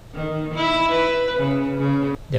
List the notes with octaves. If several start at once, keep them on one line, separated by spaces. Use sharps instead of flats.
D#3
E4
B4
C#3
C#3